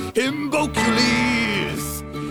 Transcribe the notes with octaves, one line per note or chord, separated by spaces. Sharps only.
A1 A3 A5 B6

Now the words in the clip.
Himbocules!